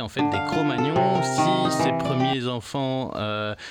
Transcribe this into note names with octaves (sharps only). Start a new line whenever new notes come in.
D3
F5
F4
A4
C3
A#4
D#3
D#4
E3
D5
G4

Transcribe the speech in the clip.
en fait des Cro-Magnons, si ses premiers enfants, euh,